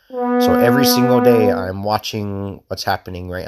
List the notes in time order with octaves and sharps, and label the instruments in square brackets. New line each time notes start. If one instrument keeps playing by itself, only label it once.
[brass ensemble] B3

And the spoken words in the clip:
So every single day I'm watching what's happening, right?